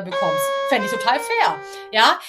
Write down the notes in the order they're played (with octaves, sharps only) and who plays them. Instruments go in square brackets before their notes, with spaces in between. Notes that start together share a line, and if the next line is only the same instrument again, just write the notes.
[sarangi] C#5
C5
A#4
G4